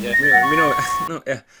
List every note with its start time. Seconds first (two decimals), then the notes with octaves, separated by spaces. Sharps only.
0.13 A#6
0.23 A6
0.33 F#5
0.43 C#6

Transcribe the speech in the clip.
ja minu, minu, nojah,